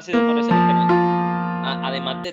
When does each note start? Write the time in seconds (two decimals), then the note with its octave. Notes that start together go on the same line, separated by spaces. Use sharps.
0.13 A#3
0.51 F3
0.89 F4